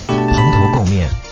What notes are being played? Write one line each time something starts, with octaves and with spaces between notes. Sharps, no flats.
B2 A3 D4 G4
A5
A5
B5
A5